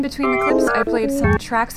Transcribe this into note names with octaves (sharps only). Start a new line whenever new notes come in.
G4 E5 C6 D6
C4 D#4 E4 G#4 A4 C5
A#4 D5 F5 F#5 G#5
E4 A4
C#4
E2 G2 G#4 G5 A5 C#6